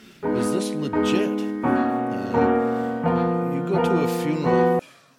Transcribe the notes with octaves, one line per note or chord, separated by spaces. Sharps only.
G#3 B3 D#4
G#3 B3 D#4
B2 A#3 C#4 F#4 A#4
B2 A#3 C#4 F#4 A#4
F3 B3 F4 A#4
F3 B3 F4 A#4
F3 B3 F#4 B4